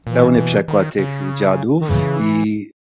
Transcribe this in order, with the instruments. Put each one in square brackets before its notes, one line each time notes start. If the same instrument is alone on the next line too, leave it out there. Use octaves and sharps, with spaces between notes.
[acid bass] A#2 [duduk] E3
[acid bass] B2
D#3
C#3
[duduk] D#3
[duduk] C#3 [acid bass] E3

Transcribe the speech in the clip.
pełny przekład tych dziadów i